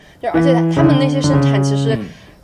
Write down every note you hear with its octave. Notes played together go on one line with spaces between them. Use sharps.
E3
C#3
D3
D3
C#3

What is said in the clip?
就而且他们那些生产其实。